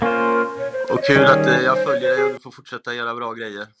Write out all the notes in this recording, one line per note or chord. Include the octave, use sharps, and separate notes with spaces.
A#3 C#4 F4 A#4 C5
C#5
C5
C5
D#5
C#5
D#3 G3 C#4 G#4 C#5
C5
C#5
C5
G#4